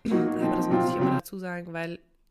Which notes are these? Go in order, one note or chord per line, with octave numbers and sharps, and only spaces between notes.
A#2 F#3 A#3 D#4 F#4
F3 C4 D#4
C3 F#3 C4 F4
C#3 F#3 C4